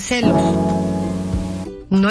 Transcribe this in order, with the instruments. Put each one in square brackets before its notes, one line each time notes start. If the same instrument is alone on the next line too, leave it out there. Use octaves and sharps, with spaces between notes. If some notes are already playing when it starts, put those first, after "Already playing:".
[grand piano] F#2 E3 A3 C#4 E4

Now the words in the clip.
celos. No